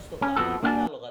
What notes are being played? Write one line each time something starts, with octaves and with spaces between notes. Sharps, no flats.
C#4
F2 F3 B3 F#4 A4
A#3 D4 F#4 F5 G#5 A5